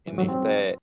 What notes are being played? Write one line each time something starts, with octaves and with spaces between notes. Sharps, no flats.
E3
G#2
F#3
G#2
C4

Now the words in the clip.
en, este,